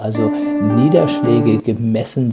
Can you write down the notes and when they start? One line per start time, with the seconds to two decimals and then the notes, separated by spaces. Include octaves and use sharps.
0.15 D4
0.42 D4
0.70 G4
0.96 D4
1.24 D3